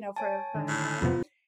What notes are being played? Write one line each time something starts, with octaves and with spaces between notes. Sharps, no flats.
C#5 G#5 A5
D3 D#3
A2
F2 C3 B3 F4 C5 A#5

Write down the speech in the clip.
know for for her time,